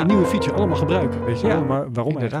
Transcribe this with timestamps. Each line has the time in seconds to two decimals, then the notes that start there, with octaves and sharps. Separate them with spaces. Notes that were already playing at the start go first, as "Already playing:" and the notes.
Already playing: D#3
0.10 F2 C5
0.17 B4
0.24 C5
0.40 A#4
0.54 F#1
0.70 B4
0.91 A#4
0.99 A#3 B4
1.22 B4
1.44 A#1 A#4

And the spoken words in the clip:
Een nieuwe feature, allemaal gebruiken. Weet je Ja, wel? Maar waarom inderdaad.